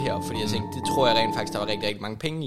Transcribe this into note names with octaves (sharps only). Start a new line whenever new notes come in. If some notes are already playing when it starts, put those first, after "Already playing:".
Already playing: F#1 F2 D3 A5
A#5
G2 E3 G3 A#3 D4 A5
A5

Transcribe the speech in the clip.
her, fordi jeg tænkte, det tror jeg rent faktisk, der var rigtig, rigtig mange penge